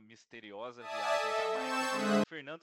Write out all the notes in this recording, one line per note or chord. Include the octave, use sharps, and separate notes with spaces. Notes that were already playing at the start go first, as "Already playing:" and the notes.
D5 E5 G#5 A5 D#6
A4 D#5 E5
C4 A5 C#6 E6 G6 E7
D3 G#3 C5 E5 D#6 F#6